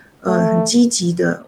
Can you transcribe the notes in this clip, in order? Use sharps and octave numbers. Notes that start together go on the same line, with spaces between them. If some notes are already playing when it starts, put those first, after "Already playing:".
A3